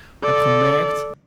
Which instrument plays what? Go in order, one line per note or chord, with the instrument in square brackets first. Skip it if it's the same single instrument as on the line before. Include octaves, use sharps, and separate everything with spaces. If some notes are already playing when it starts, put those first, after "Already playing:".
[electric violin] A4 D5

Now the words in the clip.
heb gemerkt